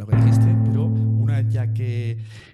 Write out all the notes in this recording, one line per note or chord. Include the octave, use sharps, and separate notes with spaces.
A2 A3 C4